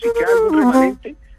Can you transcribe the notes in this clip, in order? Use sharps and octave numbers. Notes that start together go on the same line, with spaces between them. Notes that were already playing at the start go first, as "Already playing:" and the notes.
A#4
A#4
A#4
A4
D#4
B3
C4